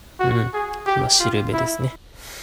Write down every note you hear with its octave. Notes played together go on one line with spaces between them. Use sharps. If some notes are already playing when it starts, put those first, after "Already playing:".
F#4
G#4
G4
F4
E4